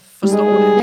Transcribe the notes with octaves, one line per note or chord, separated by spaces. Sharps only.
G3
G#3 G#4
G3